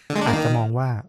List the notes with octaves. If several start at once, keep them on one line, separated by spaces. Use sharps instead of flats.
D3
G#3
D4
A#3
D#3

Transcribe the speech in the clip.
อาจจะมองว่า